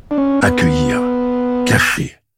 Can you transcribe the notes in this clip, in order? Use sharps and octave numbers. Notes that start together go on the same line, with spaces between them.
D4
C#4
B3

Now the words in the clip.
accueillir, cacher,